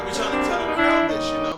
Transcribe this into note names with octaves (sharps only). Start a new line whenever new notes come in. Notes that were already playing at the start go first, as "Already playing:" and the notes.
Already playing: B2 G3 A#3
C#4
C4 D4
F4
E4
D#4
D4 E4
D3 G3 A#3 C#4 D#4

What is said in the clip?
I be trying to tell the crowd this, you know.